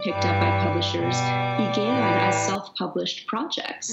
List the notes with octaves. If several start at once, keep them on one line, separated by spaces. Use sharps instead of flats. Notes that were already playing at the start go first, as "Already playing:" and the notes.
Already playing: D5
G2 E3 G3
B2 G3 D5
A2 E3 G3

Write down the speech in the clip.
picked up by publishers began as self-published projects.